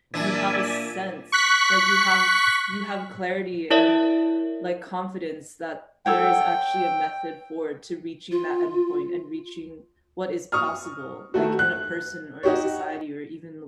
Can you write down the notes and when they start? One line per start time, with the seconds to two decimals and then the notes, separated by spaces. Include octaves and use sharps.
0.14 A#2 E3 D4 D5 E5 G#5
1.32 C#6 F#6 B6
3.71 E4 A#4 C#5 D5 E5
6.06 A4 C#5 F#5 G5
8.31 F4
10.52 C#6 D#6 F6
11.34 D#3 A3 F#4
11.59 F#6
12.43 D#4 F#4 G4 C#5